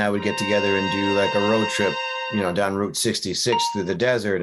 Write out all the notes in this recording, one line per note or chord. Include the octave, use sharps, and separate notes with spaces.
C5 A#5
A#5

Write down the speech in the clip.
I would get together and do like a road trip, you know, down Route 66 through the desert